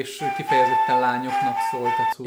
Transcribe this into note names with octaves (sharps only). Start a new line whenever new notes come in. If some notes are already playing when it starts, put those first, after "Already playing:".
G5
A5
G5
A5
A5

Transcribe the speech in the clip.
és kifejezetten lányoknak szólt a cucc.